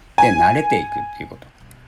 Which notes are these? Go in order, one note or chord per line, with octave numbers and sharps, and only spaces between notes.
G#5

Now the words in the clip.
で慣れていくっていうこと